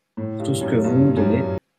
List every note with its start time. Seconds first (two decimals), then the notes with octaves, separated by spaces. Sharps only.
0.17 A2
0.39 G2
0.61 F#2
0.84 G2
1.17 F#2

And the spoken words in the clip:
pour tout ce que vous nous donnez.